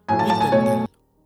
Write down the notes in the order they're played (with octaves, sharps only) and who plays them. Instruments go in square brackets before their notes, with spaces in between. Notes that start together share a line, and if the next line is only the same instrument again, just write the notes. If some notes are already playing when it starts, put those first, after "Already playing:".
[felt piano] A2 F#3 A3 G#5
A5
A5
G#5
B2 A3 C#5